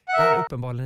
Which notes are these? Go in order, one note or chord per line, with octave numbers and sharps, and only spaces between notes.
A#4 E5 F#5